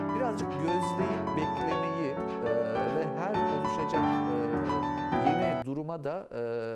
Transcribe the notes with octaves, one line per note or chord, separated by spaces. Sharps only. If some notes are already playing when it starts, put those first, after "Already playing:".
Already playing: G2 E3 G3 D4
B5
G2 F#3 C#4 F#4
A5
B5
F#2 C#3 F#3 A3 E4
B5
A5
F#3 C#4 F#4 B4 A5
C#5
F#3 A3 C#4 F#4 A4
D5
E3 A3 C#4 G4 B4 G5
G2 F#3 A3 A5
B5
B5
G2 D3 A3 D4 A5
G5
A5
E2 D3 F#3
B5
A5
A5
B2 F#3 B3 E4 G5
F#5
E5